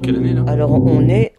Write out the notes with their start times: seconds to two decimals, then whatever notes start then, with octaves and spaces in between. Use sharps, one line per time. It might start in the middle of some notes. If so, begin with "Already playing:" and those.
Already playing: C2 B2 F#3 C4
0.68 C2 B2 F#3 C4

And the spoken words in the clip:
quelle année là? Alors on est